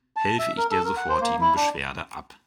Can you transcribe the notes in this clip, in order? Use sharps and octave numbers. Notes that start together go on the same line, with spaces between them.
A5
E5
A#4
A4
A#4
F#5
C5
A#3
E4
D4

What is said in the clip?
helfe ich der sofortigen Beschwerde ab.